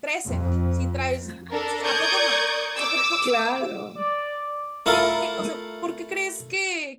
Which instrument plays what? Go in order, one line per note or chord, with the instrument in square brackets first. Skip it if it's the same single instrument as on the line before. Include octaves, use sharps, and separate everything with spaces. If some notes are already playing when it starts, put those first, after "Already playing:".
[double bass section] F2
[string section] D4 A4 A#4
A#4 D5 C#6 D#6 G6 G#6
D6 E6
[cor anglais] D5
[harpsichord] A3 E4 F4 A4 A#4 F5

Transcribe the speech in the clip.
13, ¿no? Si traes, ¿a poco no? O sea, por, claro. ¿Qué, qué, o sea, ¿por qué crees que,